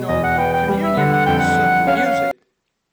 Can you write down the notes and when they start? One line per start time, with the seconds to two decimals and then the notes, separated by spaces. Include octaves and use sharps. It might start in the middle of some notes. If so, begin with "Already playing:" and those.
Already playing: B2 G#3
0.08 E2 D#5
0.23 F#5
0.38 B3 G5
0.53 G5
0.68 G3
0.83 E5
0.97 D3 F#5
1.13 F#5
1.26 F2 G5
1.39 F#5
1.58 F2
1.87 C#4 F5
1.96 F#5
2.05 F5